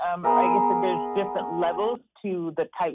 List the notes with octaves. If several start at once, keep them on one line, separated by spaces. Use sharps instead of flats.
B3 G#4 A#4 E5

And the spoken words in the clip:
Um, I guess that there's different levels to the type.